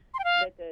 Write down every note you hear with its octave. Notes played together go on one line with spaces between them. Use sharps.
C6
G5
F5